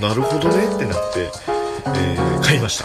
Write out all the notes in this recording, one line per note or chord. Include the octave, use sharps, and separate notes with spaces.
G#4 A#4 E5
G3 A3 G#4 B4
C5 D#5
F4 G#4 F5
C#3 C4 F#5
C#3 F3 A#3 F#4